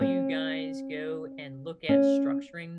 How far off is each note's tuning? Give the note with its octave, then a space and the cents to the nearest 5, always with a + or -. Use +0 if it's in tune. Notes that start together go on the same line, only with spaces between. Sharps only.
C#4 -45
C#4 +0